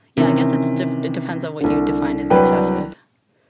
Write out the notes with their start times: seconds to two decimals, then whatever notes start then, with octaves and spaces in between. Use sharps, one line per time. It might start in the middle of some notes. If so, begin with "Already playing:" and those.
0.17 C3 D#3 E3 C#4
1.61 C2 D3
2.30 C2 F#3 D4 B4 G5 B5